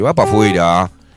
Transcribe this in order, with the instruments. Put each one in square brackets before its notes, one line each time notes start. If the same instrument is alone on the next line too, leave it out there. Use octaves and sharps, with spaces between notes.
[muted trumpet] G4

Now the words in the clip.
va para afuera